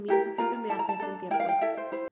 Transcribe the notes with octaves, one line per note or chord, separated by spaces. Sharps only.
E4 G4 A#4
F4 A#4 A#5
E4 A4 A5
A#5
A5
D4 A4
E4 A#4 G5
F5
G5
E4 A4 E5
C5
E4 C5